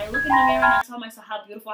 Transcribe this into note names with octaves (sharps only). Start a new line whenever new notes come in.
G#6
G5 A5 B5 C6 A#6
E5
G5 A5 B5 C6 F6 G#6